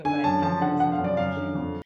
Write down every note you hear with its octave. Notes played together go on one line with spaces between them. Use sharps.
D3 G#5
F#2 A5
F3 A5
D3 F#5
F3 F#5
F5
F#2
D5
F#2 F5
D3
F2